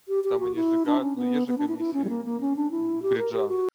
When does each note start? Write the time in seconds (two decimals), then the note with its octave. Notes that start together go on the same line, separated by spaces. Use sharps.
0.08 G4
0.24 G4
0.40 F#4
0.55 E4
0.86 D4
1.01 C#4
1.16 B3
1.48 B3
1.58 D4
1.68 E4
1.78 E4
1.94 C#4
2.05 G3
2.09 A#3
2.25 A#3
2.41 C#4
2.56 D4
2.71 E4
3.02 G4
3.18 A#4
3.33 G4
3.49 F#4